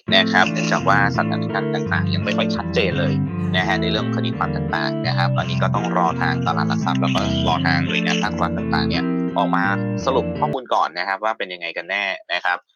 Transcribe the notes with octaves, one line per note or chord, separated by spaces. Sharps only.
A2 F3 A3 C4
E3 A3 D4 F4
F2 C3 E3 A#3 F4
A2 E3 A3 D4 F4
D3 A3 E4 A#4
G2 D3 F3
A2 F3 A3 D4
F2 E3 G3
G2 D3 G3 C4
G2 D3 F3
E2 E3 A3 E4
A#2 A3 C4 G4
E2 D3 G3 A#3
D3 A3 E4
C3 G3 D4
F2 C3 G3
F3 A#3 E4 G4 A#4
F2 C3 F3 A#3
A2 E3 A3
C3 G3 C4
E2 C3 G3 A#3 E4
G2 D3 F3 C4
F3 A3 D4 A4
F2 E3 A#3 D4
E2 C3 E3 A3
F3 C4 E4 G4 A#4
F3 C4 G4
A#2 G3 D4 F4 A#4
F2 E3 A#3 D4
D3 A3 D4 G4